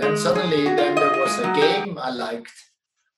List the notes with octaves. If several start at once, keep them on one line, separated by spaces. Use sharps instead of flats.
G#3
G#4
F#4
F4
D#5
D#5
G#3
F#3
G4